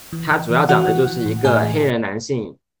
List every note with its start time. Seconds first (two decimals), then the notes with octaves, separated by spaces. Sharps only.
0.13 E3
0.31 E3
0.50 E3
0.69 E3 F#4 F#5
0.88 E3
1.07 E3
1.26 A2
1.45 A2 G#4 G#5
1.63 E3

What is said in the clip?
它主要讲的就是一个黑人男性